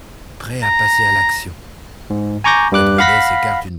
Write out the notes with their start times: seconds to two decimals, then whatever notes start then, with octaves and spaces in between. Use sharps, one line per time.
0.63 A#5
2.10 G#2
2.44 G#5 A#5 C#6 D6 G6 A#6
2.72 G2 G3 D6 F#6
2.98 F5 F#5 B5 A#6 B6